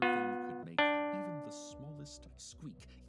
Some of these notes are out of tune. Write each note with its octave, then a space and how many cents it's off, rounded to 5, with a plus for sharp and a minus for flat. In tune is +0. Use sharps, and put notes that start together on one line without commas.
B3 +0 F4 +40
D4 +0 G5 -5